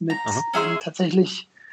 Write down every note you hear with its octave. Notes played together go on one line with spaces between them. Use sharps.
A#5
C#4 G#4 E5 C6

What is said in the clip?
mit ähm, tatsächlich